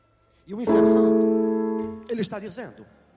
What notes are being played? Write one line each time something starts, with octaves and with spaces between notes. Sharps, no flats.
A3 E4 G#4